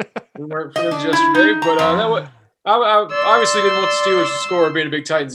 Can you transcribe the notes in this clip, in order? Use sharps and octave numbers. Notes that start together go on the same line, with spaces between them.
D#5
D4
E4
D#4
A#5
F2
D5 C6 E6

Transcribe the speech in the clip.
we weren't friends yesterday, but uh, that was. I, I obviously didn't want the Steelers to score, being a big Titans